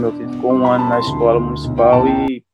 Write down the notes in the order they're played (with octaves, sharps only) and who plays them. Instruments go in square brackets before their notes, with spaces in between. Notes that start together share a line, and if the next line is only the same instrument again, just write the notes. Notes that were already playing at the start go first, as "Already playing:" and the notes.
Already playing: [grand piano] E1 D4 D6
B2
G3 C6
B5
C4 A5
C6
D2
D2
B1
G5
B1 A5
G5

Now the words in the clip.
Meu filho ficou um ano na escola municipal e